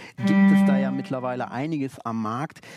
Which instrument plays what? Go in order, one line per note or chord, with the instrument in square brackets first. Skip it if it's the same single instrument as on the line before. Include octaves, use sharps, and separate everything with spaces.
[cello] G3